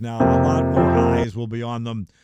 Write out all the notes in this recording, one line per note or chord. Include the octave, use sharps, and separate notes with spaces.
F2 C3 F3 A#3
F2 C3 F3 C4
A#3